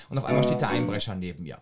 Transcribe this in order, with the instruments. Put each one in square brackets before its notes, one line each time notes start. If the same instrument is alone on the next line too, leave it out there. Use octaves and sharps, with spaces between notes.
[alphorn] B2 [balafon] G#3 C#4 F#4
[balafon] F3 A#3 D4 F#4 B4